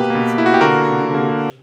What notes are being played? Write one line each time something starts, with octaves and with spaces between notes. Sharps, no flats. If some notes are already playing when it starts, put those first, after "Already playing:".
Already playing: B2 A#3 G4 B4
B2 A#3
E4
F#4
G4
D3 A#3 F#4 A#4
D3 A#3